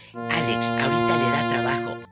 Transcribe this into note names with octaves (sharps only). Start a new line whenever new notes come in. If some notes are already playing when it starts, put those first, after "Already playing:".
A#2 F4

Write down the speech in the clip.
Alex, ahorita le da trabajo